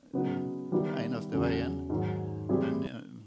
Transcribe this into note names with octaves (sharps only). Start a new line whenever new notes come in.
C#3 F#3 B3 D#4
D#3 G3 B3 E4
E2 C#3 F#3
G#2 D#3 F#3
E3 G3 C4 E4 G#4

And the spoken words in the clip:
eneste veien. Men eh,